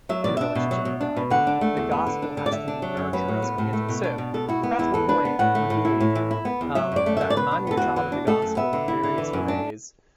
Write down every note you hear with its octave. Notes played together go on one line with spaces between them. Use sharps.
F#3 E5
B2 D5
D4 E5
B2
F#3
B2
D4
B2
D3 F#5
D4
A3
E2
B3
D3
D4
D3
D5
D3 E5
D4
F#3
F#2
F#3 B4
A2
B3
A2
A3
B2
D4
B2
B2 A4
E4 F#4
B3
E2 E4
E3 A4
D4 B4
B3
A2 F#5
A3
A2
E4
A2
E3
E4
B3
E2
F#3 E5
F#2 D5
A3
F#2 E5
D5
B2 B4
D4
B3 A4
E2 F#4
E3 F#4
D4
A3 A4
F#2
B3 E5
D3
E4
D3
E3
F#2
D4